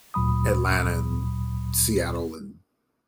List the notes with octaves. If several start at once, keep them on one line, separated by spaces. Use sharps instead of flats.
D2 A#2 F#3 B5 D#6